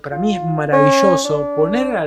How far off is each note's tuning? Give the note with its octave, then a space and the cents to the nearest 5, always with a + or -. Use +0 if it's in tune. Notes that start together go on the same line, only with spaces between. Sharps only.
F4 +15
C#4 -25
D4 -30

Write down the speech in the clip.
para mí es maravilloso, poner a